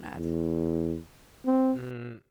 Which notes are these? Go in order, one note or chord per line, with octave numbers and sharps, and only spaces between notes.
E2
C4